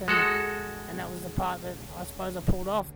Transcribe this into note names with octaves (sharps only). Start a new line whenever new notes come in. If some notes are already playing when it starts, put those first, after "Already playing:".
G#3 F#4 A4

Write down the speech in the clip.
and and that was the part that I suppose I pulled off.